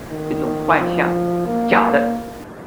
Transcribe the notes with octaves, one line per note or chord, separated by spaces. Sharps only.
D#3
F3
A#3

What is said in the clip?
一种幻象，假的，